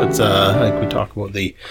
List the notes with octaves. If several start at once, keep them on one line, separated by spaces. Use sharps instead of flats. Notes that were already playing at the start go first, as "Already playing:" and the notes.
Already playing: D2 C#3 E3 F#4 G4 E5 F#5
E4 E5
D4 D5